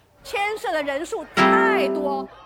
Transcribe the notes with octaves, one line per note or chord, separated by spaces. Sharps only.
G3 A3 C4 E4 F4 A#4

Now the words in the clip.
牵涉的人数太多。